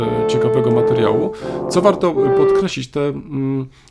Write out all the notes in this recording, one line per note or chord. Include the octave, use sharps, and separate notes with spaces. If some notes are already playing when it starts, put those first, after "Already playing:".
Already playing: F2 D3 F3 A3 A4
F2 D#3
D2 C3 F3
A2 F3 G3 G4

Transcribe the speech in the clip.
e, ciekawego materiału. Co warto e, podkreślić, te mm,